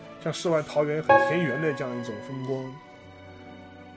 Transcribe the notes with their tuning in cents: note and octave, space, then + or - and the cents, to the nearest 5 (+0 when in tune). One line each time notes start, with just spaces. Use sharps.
C#5 -20 G#5 +0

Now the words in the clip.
像世外桃源很田园的这样一种风光，